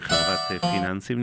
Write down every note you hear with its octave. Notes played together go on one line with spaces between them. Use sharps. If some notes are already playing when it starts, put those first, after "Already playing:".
D5 E5 F#5
F3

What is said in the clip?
חברת אה, פיננסים